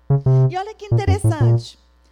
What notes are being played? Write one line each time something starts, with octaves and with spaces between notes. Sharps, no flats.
C#3
C3
A#2
F#2
A2
A#2